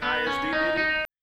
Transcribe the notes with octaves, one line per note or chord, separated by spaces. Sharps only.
B3
C#4
D#4
D#4